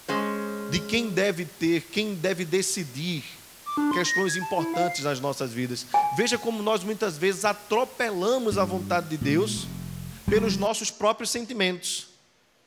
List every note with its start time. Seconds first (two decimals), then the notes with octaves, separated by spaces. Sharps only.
0.08 G#3 C#4 C5
3.66 D6
3.77 D4
3.91 C6
4.05 A#6
4.27 G#6
4.41 A5
4.58 E4
4.74 F5
4.88 C7
5.94 G#5
8.52 G2 G3
9.21 A#2 G#3
9.56 F1
10.28 F1 F#2 G3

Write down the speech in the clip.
de quem deve ter, quem deve decidir questões importantes nas nossas vidas. Veja como nós muitas vezes atropelamos a vontade de Deus pelos nossos próprios sentimentos.